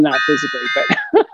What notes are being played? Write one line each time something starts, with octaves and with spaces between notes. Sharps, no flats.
D#6 F#6 G6 A6 A#6 D#7
G6 C7